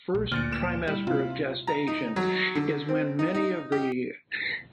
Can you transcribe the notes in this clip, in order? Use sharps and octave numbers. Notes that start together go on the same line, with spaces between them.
A#1
D2 A#2 F6 A6 C#7
D7 E7
G3 E4
C3 F4
A#5
D#4
F#3
D3
C4
D#4
D#4
G4